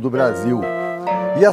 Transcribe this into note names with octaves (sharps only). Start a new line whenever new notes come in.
F3 A#4 C#5 D#5
A#4 E5
A2 F#3 A3 D5 F5 A#5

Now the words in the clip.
do Brasil. E a